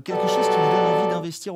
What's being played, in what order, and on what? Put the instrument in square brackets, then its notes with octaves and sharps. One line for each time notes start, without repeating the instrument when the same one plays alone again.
[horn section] B2 F#3 G3 B3 A4 D5